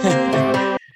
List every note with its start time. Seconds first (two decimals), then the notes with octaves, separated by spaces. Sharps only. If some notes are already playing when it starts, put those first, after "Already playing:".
Already playing: C4 G4 C5
0.10 A#3
0.33 A3
0.54 G3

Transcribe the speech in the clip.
claro.